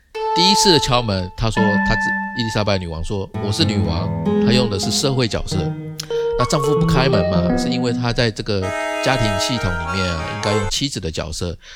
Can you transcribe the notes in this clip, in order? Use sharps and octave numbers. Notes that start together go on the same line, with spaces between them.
A4
G3 A5
A2
G#2
E2
G#3
F5
D#3
A#4
C#6
A4
E3
G4
D#5
F3
B3
D#4 G#4 E5
A#4 G5
C#4
D#4 G#4 G5
A4 C5 F#5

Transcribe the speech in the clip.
第一次的敲门，他说他是伊丽莎白女王，说我是女王，她用的是社会角色。那丈夫不开门嘛，是因为他在这个。家庭系统里面啊，应该用妻子的角色，